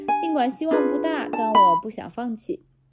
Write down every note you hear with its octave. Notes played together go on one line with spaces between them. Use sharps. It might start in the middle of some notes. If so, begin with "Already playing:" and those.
Already playing: D4 G4
G#5
D4 F4 G#4 B4
A5
B5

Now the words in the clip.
尽管希望不大，但我不想放弃。